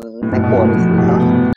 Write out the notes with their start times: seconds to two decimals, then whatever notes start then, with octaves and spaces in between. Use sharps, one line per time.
0.23 A2
0.32 G2 B2
0.43 B2
0.49 A2
0.54 G2
0.65 A2
0.76 F3
0.81 A2
0.90 C3
0.98 G2 B2
1.20 B3